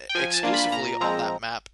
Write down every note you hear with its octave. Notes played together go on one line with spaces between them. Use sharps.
G5
F3 G#5
A5
A#3 D4 F4
B5
A#2 A#5
F3 G#3 C4 A#5